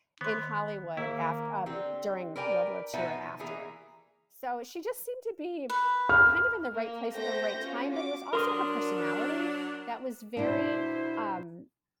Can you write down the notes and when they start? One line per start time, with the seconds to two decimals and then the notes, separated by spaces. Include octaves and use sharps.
0.21 D#3 B3 C6
0.97 D#3 A#3 E4 G#4
1.66 D3 C4 G4
2.36 A#4 B4 D5 G5 G#5 A#5
2.93 B2 B3 D#4 F4 B4 E5
3.40 E3 A#3 G#4 E5 A#5
5.70 B4
6.09 F6
6.74 A#3
7.13 A3 B3 G4 C5 G6 A#6
7.58 C#4 F4 F#4
7.93 D6
8.33 F#3 D4 A#4 C6 D#6
10.37 B2 D4 E4 C5